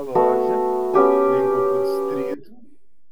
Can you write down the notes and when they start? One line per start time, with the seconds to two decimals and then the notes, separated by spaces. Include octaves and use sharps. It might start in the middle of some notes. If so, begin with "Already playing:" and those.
0.15 A3 B3 F#4
0.94 B3 C#4 G4 G#5